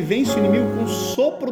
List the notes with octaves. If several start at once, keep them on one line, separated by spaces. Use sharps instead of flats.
G#2 G#3 C#4 G#4
F#3 C#4 G#4